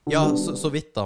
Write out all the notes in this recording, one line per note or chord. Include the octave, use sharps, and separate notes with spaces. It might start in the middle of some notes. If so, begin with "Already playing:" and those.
D3
G3 B3 D4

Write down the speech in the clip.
Ja, så, så vidt, da.